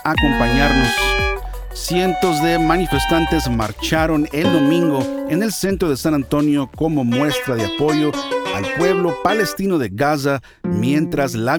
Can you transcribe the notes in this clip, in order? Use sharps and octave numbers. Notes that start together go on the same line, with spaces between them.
A#3 G#5 A#5
G4
G4 D5
F#5
G5 A#5
C#4 C5
B3
B3
E4
F4
C#4
B4
F#3
C4
G4
B4
D4
F3